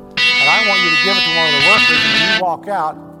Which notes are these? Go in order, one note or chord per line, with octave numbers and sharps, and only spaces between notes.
B3
B3
B3
A3
A3